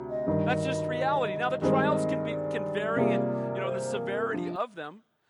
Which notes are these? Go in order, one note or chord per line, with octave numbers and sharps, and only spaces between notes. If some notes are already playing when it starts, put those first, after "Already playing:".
Already playing: D2 C3
D#5
G1 G2 D#3
G2 D#3 G#3 C4 D#5
D5
C3 G3 A#3 F4 G#4
C5
A#4
F3 D4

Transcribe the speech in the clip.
That's just reality. Now, the trials can, be, can vary in you know, the severity of them,